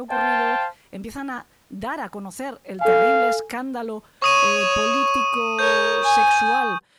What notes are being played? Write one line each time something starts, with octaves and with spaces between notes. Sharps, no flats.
C5 F5 G5 A5
A4 F5 G#5
C#5 C#6 D#6 D#7
A#4 C#5 G6
G#5